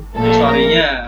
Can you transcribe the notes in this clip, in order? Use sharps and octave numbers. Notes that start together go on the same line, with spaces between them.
A#2 F3 A3 A4
A#4